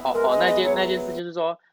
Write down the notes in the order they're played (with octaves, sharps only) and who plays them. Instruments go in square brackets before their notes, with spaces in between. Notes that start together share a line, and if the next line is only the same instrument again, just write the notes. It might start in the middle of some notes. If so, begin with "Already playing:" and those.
Already playing: [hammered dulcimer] B3 E4
[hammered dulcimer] G#3 [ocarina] A#4
[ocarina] D#5
[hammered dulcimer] B3 E4
[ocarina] D#5
[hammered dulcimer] F#3 [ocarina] C#5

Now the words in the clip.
哦哦，那件那件事就是说，